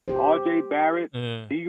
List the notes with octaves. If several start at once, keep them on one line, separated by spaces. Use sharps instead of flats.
G4 C5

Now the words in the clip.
R.J. Barrett, uh, D.